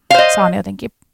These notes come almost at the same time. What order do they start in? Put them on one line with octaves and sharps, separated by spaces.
F5 C5 D#5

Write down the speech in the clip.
saan jotenkin